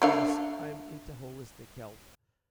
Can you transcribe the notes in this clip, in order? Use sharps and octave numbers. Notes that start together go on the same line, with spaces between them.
A3 D4 F5